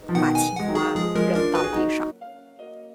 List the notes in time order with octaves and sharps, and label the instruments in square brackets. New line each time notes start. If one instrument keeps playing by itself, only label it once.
[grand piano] F3
[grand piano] B2 D#3 [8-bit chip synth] F#5
[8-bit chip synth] G#5
[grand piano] G#3 [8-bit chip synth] F#5
[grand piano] D#3 F#3
[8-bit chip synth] G#4
[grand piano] F3 G#3 [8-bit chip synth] G#4
[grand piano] F3 G#3 [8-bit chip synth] A#4
[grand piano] D4 F4 [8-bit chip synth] A#4
[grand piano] F#4 [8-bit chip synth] B4
[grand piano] G#4
D#4 F#4